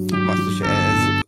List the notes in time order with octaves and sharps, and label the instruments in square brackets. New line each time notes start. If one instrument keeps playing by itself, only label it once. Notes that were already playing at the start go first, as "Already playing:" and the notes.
Already playing: [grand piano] G2 F#3
[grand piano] F#3 [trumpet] G4
[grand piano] F#3
[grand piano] G1 [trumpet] A4
[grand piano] G1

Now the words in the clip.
basszus, ez